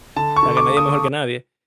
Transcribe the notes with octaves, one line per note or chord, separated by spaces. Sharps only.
D3 A5
C#6
D3
D6
A#3
D#6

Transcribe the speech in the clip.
O sea, que nadie es mejor que nadie.